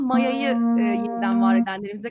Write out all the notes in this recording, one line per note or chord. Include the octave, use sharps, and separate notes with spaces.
A#3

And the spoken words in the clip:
mayayı e, yeniden var edenlerimize